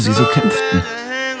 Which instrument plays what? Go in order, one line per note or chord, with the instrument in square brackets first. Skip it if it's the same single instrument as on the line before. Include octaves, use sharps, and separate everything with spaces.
[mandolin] A4 F5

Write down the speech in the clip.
sie so kämpften.